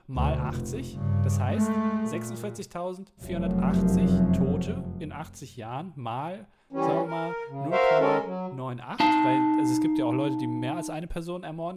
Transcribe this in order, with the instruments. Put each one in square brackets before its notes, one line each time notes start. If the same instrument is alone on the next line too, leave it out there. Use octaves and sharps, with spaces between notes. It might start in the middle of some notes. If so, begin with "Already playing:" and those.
[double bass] D2 B2
F1
G2 C#3
G#3 A3
A#2
[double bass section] F1 F#2 C3 F3 F#3
[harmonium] E3 G3 C#4
A#4
C#3
F#4 A#4 C5 E5 F5
G#3 C#4 A4 A#4
F#3
[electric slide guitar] D#4 F5 A5